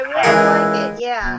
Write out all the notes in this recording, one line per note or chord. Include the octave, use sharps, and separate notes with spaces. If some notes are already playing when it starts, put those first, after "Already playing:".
C#2 E3 G#4 A#4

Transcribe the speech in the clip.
really house. like it. Yeah.